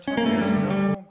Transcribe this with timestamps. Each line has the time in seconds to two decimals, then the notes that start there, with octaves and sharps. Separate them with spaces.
0.08 C#4
0.17 A#3
0.26 G2 A3
0.41 G3
0.56 D3
0.70 G3